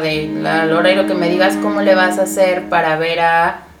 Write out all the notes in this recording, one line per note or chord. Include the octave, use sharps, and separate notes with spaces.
G#3 D#4